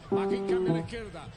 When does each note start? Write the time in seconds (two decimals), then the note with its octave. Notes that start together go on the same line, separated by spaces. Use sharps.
0.12 G3
0.31 G3
0.49 F#3
0.68 E3